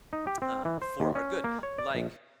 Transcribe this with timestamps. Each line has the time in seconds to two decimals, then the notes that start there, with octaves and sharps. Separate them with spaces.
0.13 D#4
0.27 G4
0.42 C4
0.65 E3
0.82 C5
1.00 D#2
1.15 C#4
1.44 A#3
1.63 C#5
1.78 D5
1.95 A#1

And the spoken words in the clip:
uh, for our good, like